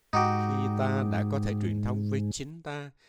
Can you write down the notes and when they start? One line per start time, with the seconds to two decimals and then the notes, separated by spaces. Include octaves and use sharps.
0.13 G#2 D#4 F#4 G4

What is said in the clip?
Khi ta đã có thể truyền thông với chính ta,